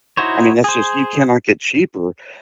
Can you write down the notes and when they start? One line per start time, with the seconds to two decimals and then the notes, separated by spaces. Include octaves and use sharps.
0.17 D#4 E4 F#4 C5 C#5
0.64 G#4 C5